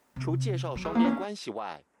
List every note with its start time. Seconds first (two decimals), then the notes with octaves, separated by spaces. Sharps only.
0.16 C3
0.75 F#3
0.85 G#3
0.95 A#3
1.04 C#4